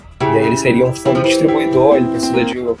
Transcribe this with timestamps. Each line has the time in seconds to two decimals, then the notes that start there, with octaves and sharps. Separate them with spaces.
0.20 C#3 E4 G4
1.05 E3 E4 G4
1.15 F3
1.24 E3
1.48 E4 G4
1.92 C4
2.23 C4
2.34 A#3